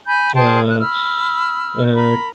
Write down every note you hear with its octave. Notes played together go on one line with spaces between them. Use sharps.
G#5 B5 G6
G#4 C5 G5 A5
F#6
B5 E6 F6
A#4 B5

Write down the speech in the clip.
E, e,